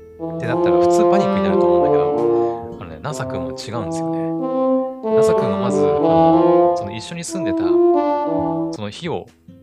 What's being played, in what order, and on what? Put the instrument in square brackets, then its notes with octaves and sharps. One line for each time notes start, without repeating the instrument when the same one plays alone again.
[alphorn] E3
F3
G3
F3
D3
A#2
C3
E3
C4
A3
G3
D3
E3
F3
E4
F4
D4
E3